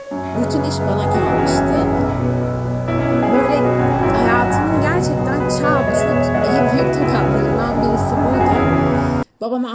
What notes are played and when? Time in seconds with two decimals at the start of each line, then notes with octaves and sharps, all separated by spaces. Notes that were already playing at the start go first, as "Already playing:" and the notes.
Already playing: C#5
0.11 F#2
0.34 C#3 G#3 B3
0.57 F#2
0.80 C#3 G#3 B3
1.03 G#1 G#4
1.14 F#4
1.26 F#2 E3 G#3 B3 E4
1.38 C#4
1.49 G#1 C#4
1.72 F#2 E3 G#3 B3 E4
1.95 B1
2.18 B2 B3
2.41 B1
2.64 B2 B3
2.88 B1 E4
2.99 C#4
3.10 B2 B3 E4
3.22 G#4
3.33 B1 B4
3.49 G#4
3.56 B2 B3
3.64 F#4
3.79 G#1 C#4
3.94 F#4
4.02 G#2 F#3 E4
4.25 G#1 F#4
4.48 G#2 F#3
4.71 C#2
4.95 B2 F#3
5.18 C#2 G#4
5.40 B2 F#3 B4
5.63 E2 C#5
5.75 E5
5.86 B2 G#3 B3 C#5
6.00 E5
6.09 E2 C#5
6.33 B2 G#3 B3 F#5
6.42 E5
6.48 C#5
6.55 C#2 B4
6.74 E4
6.79 C#3 G#3 B3 F#4
7.01 C#2 E4
7.15 C#4
7.24 C#3 G#3 B3 E4
7.48 G#1
7.71 F#2 C#3 G#3
7.94 G#1
8.16 F#2 C#3 G#3
8.33 F#4
8.40 E2 G#4
8.51 C#4
8.55 E4
8.63 C#3 E3 B3
8.86 E2